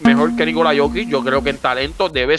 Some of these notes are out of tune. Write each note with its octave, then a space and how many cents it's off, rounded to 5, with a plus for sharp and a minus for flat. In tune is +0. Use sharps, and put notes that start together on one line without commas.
A#3 +25